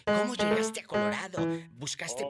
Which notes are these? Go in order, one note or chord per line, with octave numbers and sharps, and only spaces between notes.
G#3
G#3
A3
G#3
E3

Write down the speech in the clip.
¿Cómo llegaste a Colorado? ¿Buscaste Oh.